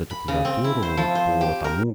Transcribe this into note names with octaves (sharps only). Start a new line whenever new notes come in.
B5
C#3
C4
E4
C5
F3
C5
G4
A#4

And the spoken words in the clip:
эту клавиатуру по тому,